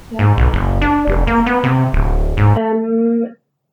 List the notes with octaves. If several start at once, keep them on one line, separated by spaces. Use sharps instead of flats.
G#2
B1
F#1
D4
F1
A#3
B3
C3
D1
G#2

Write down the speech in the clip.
Ja. Yes. Um,